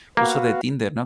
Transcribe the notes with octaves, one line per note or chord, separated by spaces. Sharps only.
A#3 B3 F#4 B4 F5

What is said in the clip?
uso de Tinder, ¿no?